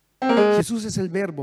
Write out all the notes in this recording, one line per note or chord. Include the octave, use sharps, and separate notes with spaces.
C4
A#3
G#3